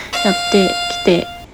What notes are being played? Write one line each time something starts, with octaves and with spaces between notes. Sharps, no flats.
F5